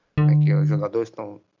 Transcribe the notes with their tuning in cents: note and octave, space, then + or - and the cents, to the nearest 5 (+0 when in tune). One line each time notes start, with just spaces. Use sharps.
D3 +30